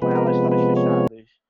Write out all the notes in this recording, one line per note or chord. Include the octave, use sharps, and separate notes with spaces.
C3 F3 G#3 B3 B4
A#4
B4
B4
C#5